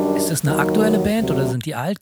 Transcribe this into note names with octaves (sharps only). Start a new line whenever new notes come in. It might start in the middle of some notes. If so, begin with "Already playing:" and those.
Already playing: F#2 D#3 G3 D4
D#2 D#3 F#3
D2 C3 F#3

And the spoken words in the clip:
Ist das eine aktuelle Band oder sind die alt?